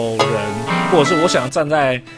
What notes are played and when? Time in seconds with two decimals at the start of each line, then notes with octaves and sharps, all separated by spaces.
0.19 C#3 A3 G#4 C#5
0.67 D#3 F3 G3 B3 C4
1.06 D4 E5